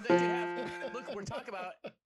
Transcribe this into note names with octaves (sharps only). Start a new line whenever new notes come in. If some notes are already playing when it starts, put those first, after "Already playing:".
F3